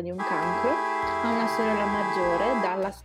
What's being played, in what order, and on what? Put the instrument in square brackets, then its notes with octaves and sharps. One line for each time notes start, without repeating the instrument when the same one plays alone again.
[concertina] A3 E4 G4 G#4 E5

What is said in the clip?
di un cancro. Ha una sorella maggiore, Dallas